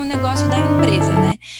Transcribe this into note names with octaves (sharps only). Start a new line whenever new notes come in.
G2 C4
D4
D3 D4
D#4
D3 E4
A4
F#3
A4